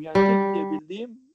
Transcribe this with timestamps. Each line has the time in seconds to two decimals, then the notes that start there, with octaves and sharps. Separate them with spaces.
0.15 G3